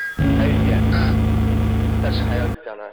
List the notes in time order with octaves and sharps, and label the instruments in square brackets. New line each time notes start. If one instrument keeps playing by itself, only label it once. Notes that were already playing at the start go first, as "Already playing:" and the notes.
[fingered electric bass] G#1 D2 B2 C#4